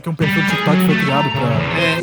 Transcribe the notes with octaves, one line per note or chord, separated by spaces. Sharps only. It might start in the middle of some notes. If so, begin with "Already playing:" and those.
G3
G#4
F#3
A3
A#5
C#3
E2
C5